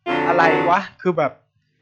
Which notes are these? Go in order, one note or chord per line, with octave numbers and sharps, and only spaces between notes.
F2 D3 F#3 F4
F2 D3 F#3 F#4
F#4
G#4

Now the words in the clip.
อะไรวะ คือแบบ